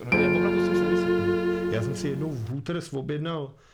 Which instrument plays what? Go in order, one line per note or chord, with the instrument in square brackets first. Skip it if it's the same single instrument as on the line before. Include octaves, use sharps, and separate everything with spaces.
[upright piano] F#1 C5 [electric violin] F4 [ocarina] A4 [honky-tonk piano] D7